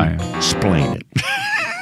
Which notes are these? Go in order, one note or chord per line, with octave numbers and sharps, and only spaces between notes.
B2 F3 D#4
E2 G4 C#6
G2 C4
G#2
B1 G3 F4 C#5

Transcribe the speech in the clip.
I am. Explain it.